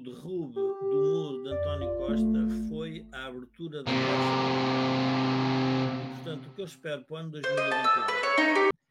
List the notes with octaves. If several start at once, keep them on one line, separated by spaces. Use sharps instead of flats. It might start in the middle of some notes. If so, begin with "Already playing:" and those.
G4
F2 D5
G#1 F4
A3
C3 A#3
C5
D#5
A5
E6
B4
C#5
D#4
G4